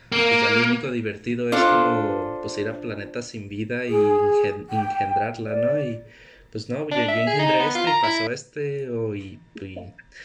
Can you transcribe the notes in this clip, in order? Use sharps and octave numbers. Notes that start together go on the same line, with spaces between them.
A#3
D4 F4 A4 C5
G#4
G5
D5
D4
E5
G#4
D#4
B3
F4
A#5
E4